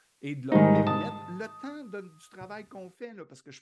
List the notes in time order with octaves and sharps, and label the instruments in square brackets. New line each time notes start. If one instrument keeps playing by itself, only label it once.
[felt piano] G#2 G3 G#3 [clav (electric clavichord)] D#3 D#4
[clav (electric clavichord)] A5 [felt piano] D#6